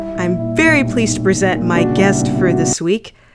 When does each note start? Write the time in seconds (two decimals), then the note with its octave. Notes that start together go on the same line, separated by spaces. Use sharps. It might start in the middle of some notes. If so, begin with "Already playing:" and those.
Already playing: G3 E4
0.15 A#2
0.39 A#2 E4
0.61 B1
0.85 G3
1.06 B1
1.29 B1
1.52 A#2
1.75 C#2 D4 F#4
1.97 G3 E4
2.20 B2 E4 G4
2.35 E4
2.42 C#2 D4 F#4
2.54 F#4